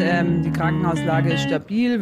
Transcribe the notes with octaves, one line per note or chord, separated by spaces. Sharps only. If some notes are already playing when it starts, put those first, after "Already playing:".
Already playing: F#3 C#4
D2
D#2
D#2
D#3
D#2
C#2 D4
C#3
C#2 C#4